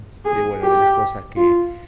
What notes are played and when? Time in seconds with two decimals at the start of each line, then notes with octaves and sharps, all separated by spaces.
0.25 G#4
0.62 G4
1.36 F4